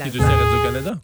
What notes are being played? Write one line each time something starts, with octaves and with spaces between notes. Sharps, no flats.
D#2 A2 C3 G#4